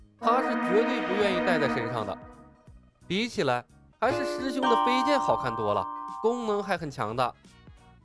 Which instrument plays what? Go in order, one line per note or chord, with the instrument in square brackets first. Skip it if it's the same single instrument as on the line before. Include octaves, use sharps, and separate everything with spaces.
[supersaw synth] A#3 B3 D#4 D#5
[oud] D4 F4 G#4
[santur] G5 A#5 [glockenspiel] C6 D6 G7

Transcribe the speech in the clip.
他是绝对不愿意戴在身上的。”比起来，还是师兄的飞剑好看多了，功能还很强大。